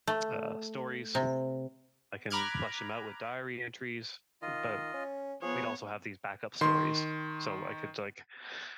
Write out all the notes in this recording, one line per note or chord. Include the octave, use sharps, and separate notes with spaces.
A3
C3
A#5 B5 D6 F6 F#6 G#6
D#3 F4 D#5
C#4
F3 B3 G#4 C#5
D#3 C6